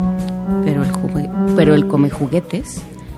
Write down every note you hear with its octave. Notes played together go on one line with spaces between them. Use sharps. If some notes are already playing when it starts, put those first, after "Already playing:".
Already playing: F#3
G3
F#3
G3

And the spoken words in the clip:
Pero el, pero el come juguetes